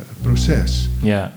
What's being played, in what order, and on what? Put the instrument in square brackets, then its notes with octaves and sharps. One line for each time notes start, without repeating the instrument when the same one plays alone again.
[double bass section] B1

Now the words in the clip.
proces. Ja.